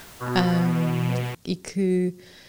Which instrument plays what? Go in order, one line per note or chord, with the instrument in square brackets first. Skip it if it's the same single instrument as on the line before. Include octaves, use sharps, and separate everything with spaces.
[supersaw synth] B2